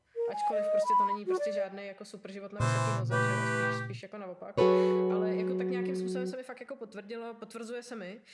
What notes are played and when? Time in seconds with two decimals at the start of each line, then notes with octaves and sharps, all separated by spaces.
0.16 A#4
0.34 G#5
0.52 D#5
0.84 B5
1.27 F#4
1.39 D5
2.60 A#2 C#3 E3 C5
3.11 E3 A3 G4 B4
4.58 F#3 F#4 G#4 A4 B4 C#5